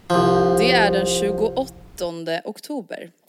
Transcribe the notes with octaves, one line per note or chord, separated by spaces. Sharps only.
C2 F3